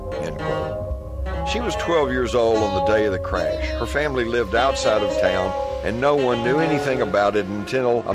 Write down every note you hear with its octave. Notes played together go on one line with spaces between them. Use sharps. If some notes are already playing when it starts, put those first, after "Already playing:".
A2
D#3
F#3
E3
F#3
G#3
A3
C#4
D#4
E4
D#4
C#4
C4
C4
C#4
D#4
C#4
C4
C#4
E3
C#3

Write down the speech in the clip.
end quote. She was 12 years old on the day of the crash. Her family lived outside of town, and no one knew anything about it until a